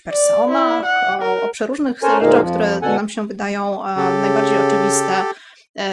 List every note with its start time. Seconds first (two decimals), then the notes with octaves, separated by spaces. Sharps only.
0.11 D5
0.51 E4
0.85 F#5
1.22 A#4
2.03 C#4 A4 A#4 C5 C#5 G#5
2.20 D2 A#2 D#3 G#3 A#3 F5
2.40 F2 F3
2.82 B2 D3 A4 F#5 G#5
3.97 C#3 G4 A4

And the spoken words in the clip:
personach, o, o przeróżnych rzeczach, które nam się wydają e, najbardziej oczywiste.